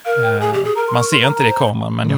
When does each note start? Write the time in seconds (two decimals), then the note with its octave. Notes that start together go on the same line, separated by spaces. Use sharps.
0.05 A#4 F5
0.23 G5
0.40 G#4 G#5
0.53 G4
0.64 G#4
0.76 A#4 A#5
0.88 C6
1.00 C#6
1.12 C6
1.23 A#5
1.35 A#5
1.47 C5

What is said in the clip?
Eh, man ser inte det i kameran, men Mm.